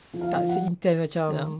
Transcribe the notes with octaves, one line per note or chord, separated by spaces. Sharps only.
F3
F5
F3
F#5